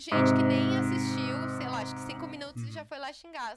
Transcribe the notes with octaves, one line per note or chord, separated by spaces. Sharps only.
G#2 C3